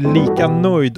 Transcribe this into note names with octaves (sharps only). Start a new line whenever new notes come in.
G2 E3 A3 C4
G3 B3
F#4 A4
B2 G4 B4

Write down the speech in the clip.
lika nöjd